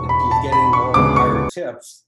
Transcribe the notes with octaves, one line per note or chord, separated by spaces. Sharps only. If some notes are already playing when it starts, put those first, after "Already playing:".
Already playing: E1 E2 B2 C#6
B5
A5
B5
C#6
D2 C#3 G#3 B3 D6
C#6